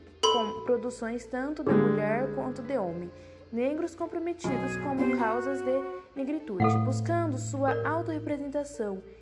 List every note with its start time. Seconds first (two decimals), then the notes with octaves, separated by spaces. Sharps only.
0.23 A4 B5 C6
1.67 D3 G3 G#3 G#4
4.44 B1 G#4
4.98 B3 C4 G4 C5
5.18 F#4 A#5
6.60 A2 A4 F5 F#5
7.68 A#4 D5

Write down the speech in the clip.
com produções tanto da mulher quanto de homem, negros comprometidos como causas de negritude, buscando sua autorrepresentação